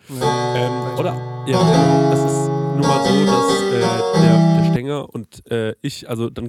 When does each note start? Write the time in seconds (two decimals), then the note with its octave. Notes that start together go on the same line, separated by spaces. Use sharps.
0.21 B2 D3
1.53 F#3
1.60 E3
1.67 D3
1.73 C#3 E3
2.83 A#3 C#4
3.05 G3 B3
3.27 A#3 C#4
3.48 G3 B3
3.81 F#3 A#3
4.13 E3 G3